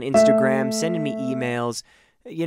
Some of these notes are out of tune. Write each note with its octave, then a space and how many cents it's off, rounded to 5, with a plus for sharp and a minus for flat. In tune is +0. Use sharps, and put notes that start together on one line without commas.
A3 +0 E5 +0